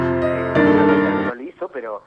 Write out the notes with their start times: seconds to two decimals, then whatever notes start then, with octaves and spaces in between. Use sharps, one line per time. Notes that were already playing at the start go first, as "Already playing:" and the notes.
Already playing: F2 C3 F3
0.22 D#5
0.55 G2 D#3 A#3 D4 D5
0.67 A4
0.78 A4
0.89 A#4